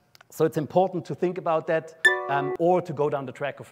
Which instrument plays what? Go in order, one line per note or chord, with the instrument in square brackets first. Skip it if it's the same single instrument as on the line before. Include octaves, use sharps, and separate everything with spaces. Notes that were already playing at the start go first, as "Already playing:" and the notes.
[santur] F#4 B4 D5 [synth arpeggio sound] A6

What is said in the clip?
so it's important to think about that um, or to go down the track of